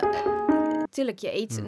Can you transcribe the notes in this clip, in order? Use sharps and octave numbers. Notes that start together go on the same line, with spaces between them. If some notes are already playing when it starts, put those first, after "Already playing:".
G#4
G#4
D#4